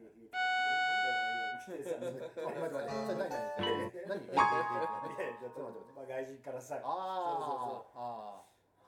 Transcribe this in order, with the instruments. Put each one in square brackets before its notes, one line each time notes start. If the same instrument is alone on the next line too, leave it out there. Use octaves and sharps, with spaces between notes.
[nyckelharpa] F#5
[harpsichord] C#3 A3
[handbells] D5 A5 [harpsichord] F#5
[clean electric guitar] G2 A3 B5 [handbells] F4
[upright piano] G#5 A#5 C6 C#6 D#6 G#6